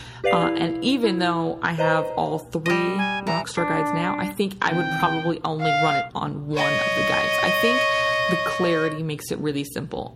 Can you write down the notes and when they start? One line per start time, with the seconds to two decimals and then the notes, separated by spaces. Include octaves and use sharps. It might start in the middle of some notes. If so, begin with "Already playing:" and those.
0.24 G4 B4 D5 F5 C7 F7
0.42 E4
1.04 E4
1.78 B4 C5 D#5 A#5
2.66 G3 D#5
2.98 G#5
3.27 E3 A#5
3.57 D4
4.69 D#3 E3 C4 G5
5.61 F5
6.54 C#5 D#5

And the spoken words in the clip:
Uh, and even though I have all three Rockstar guides now, I think I would probably only run it on one of the guides. I think the clarity makes it really simple.